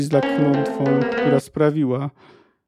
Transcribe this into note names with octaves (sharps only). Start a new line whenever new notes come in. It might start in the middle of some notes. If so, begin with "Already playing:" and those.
C4
A#3 C#4
E3
A3 C4
A3
C3 B3
C3 A#3
A#3
B3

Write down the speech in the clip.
za klątwą, która sprawiła,